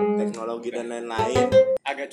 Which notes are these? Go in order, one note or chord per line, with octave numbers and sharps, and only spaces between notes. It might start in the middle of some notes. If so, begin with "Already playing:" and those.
Already playing: G#3
A3
B3
C4